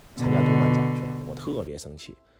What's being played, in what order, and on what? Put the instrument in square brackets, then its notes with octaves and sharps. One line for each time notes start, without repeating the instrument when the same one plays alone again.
[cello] B2 D3